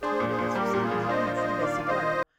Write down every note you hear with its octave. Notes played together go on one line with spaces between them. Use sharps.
D4 G#4 C5
A#2
G#4 C5
A#2
G3 G4 A#4
A#2
F4 G#4
A#2
D4 C5 D#5
F4
C5 D#5
D4
D#3 D5 F5
F4
C5 D#5
F4